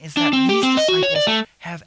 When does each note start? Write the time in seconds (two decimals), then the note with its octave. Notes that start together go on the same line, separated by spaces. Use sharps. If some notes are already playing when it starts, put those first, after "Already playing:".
0.17 D4
0.33 C4
0.49 G4
0.63 C4
0.77 D#5
0.88 F#4
1.03 C#5
1.16 D5
1.27 A3